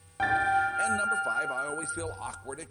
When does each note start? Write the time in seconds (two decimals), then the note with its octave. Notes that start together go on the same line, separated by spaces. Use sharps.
0.20 G5 F6 A6